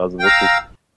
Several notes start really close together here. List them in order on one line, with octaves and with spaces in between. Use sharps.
G5 F5 A#5 E6